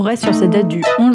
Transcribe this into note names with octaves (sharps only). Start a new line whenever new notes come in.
A3 D#4
B4 D#5 E5 A5